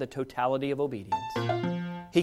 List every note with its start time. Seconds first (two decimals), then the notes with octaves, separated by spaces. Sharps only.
1.12 A5
1.36 A#2
1.49 F4
1.63 F3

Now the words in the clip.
the totality of obedience. He